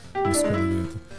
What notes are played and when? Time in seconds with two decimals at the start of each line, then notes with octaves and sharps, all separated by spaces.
0.15 G4
0.25 E4
0.34 D4
0.44 G#3
0.54 E4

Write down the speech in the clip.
uma sequela direta.